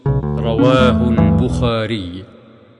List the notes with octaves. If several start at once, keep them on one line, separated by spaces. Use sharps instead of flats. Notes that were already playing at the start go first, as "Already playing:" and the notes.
B1 C#3
D2
B2 D3 C#4
E2 A3
D2 G2 E3 A3
B1 E2